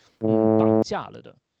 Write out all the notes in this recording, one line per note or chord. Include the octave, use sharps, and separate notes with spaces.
A2